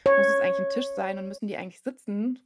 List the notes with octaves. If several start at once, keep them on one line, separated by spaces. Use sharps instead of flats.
C#5